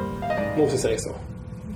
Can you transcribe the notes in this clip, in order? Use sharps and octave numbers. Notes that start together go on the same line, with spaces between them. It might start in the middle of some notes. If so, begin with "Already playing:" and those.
Already playing: G3 A#3 C5
F5
D#5
G#2 D5